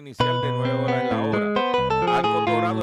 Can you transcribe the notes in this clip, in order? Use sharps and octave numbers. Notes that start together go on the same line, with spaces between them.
B2 B4
B2
C4
B3
A2
G#3
B3 C5
C2 B4
A4
F3
G#4
A2 G#4
A2 F4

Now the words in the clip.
inicial de 9 dólares la hora. Alcos Dorado,